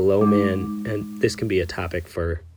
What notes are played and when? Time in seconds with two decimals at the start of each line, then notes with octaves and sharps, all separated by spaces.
0.21 G#3 D#4 D6